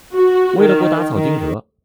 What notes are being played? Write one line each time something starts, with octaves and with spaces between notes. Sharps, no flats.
F#4
D#3
D#3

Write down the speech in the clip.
为了不打草惊蛇，